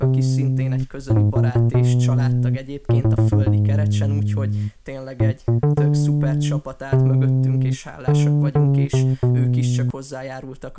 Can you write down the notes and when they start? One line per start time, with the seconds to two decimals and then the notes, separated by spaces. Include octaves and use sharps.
0.02 C3
1.10 A2
1.16 G#2
1.36 A#2
1.55 A#2
1.74 B2
2.89 A#2
3.05 A2
3.18 A2
3.32 G#2
3.47 G#2
5.20 A2
5.48 A#2
5.63 D3
5.77 D3
6.93 C3
8.08 D3
8.55 D3
8.65 C#3
8.93 C3
9.23 B2